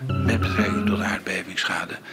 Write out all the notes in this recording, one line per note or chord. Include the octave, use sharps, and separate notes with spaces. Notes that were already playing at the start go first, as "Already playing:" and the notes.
Already playing: C3
F#2 E6
F#2
F#2 D#6
G#3 E6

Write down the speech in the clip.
met betrekking tot aardbevingsschade.